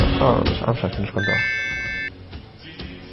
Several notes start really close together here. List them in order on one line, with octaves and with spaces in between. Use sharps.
G6 A6 C7 C#7 E7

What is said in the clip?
Vamos, vamos a ver qué nos contaba.